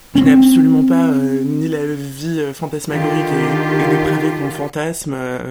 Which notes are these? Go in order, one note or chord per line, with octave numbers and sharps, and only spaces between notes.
C4 C#4
D3 D#3 F4 G4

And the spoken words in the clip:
N'ai absolument pas ni la vie fantasmagorique et, et dépravée qu'on me fantasme,